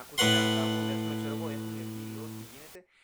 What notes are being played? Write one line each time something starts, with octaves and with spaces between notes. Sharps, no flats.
A2 A3 B4 F#5 C6